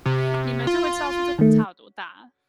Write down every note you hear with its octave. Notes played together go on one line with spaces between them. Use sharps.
C3
F4
D#3 A3